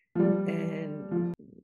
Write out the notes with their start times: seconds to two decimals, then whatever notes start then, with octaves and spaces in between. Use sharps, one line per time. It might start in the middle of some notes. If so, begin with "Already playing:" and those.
0.15 F3
0.19 G3
1.11 F3